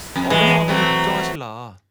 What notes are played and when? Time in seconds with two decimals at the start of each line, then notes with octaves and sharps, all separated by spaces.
0.16 F2
0.30 A2 E3 G#3
0.68 F#3 A3 C4